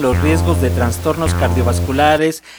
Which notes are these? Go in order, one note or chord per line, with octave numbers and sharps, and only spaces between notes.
F2
F2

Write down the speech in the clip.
los riesgos de trastornos cardiovasculares,